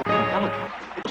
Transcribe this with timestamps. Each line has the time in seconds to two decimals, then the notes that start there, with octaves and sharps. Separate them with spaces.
0.06 G#4
0.09 D#5
0.12 C#5